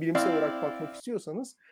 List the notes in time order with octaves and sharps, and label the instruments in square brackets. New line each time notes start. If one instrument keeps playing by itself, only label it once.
[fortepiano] C4 E4 D5 F5